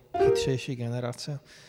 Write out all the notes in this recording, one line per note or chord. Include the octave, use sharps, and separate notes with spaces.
F4
G4
A#4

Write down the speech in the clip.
chytřejší generace.